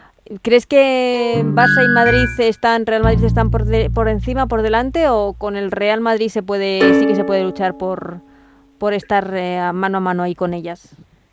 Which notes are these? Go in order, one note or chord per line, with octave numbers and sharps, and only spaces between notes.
B4 B5
B2 D3 G3
F#6 G#6
B1 A#2 D7
A#1 F#2 B2 F3
C#4 A4 D5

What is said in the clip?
¿Crees que Barça y Madrid están, Real Madrid están por, por encima, por delante, o con el Real Madrid se puede, sí que se puede luchar por, por estar eh, mano a mano ahí con ellas?